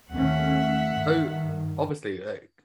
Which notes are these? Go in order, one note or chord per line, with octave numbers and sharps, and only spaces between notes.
D#2 A3 C#4 E5 F#5
G2 D#3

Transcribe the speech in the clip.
So obviously,